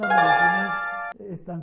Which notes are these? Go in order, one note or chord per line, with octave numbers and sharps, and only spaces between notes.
F5
G#5
D5
A5